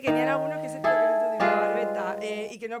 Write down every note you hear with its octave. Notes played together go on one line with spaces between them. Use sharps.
D#3
E4 G#4 A4
G3 G#3 F4 B4